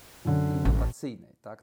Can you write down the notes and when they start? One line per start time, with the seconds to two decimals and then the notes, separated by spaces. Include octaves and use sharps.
0.25 F#2 D3
0.65 A1